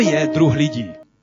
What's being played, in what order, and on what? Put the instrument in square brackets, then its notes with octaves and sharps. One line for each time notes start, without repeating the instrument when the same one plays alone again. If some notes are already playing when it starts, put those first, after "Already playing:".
[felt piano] D#4 D#5